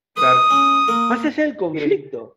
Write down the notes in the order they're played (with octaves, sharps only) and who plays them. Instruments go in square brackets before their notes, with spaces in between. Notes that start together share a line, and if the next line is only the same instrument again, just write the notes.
[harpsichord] B4 [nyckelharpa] D#6
[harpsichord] C#4
A#3 A#4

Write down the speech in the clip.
Claro. Más allá del conflicto.